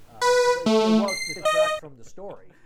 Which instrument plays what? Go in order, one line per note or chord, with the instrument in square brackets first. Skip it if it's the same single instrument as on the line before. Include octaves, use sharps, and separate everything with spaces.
[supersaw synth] B4
A3
C7
D#5